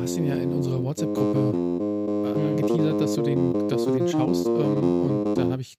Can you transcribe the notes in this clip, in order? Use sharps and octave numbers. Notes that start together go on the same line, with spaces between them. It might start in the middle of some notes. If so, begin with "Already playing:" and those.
Already playing: F2
G#2
G#2
G#2
F2
G#2
G#2
G#2
G#2
A#2
G#2
G#2
A#2
F2
G#2
A#2
C3
F3
D#3
F2
A#2
G#2
G#2
F2
G#2
G#2
F2